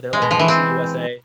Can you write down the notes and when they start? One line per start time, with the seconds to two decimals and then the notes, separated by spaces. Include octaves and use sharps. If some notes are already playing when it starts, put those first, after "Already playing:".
0.13 G#3
0.22 B2
0.31 F3
0.39 E3
0.48 C4